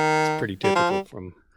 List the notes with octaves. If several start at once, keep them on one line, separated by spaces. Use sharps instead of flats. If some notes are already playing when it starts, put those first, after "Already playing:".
Already playing: D#3
G3
F3
G3